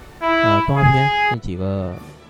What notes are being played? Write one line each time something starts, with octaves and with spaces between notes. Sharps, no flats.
E4
G#4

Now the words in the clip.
呃动画片那几个